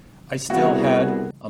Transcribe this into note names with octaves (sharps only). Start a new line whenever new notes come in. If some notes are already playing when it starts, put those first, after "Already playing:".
C2 B3 E4 F#4 G#4 F#5 G5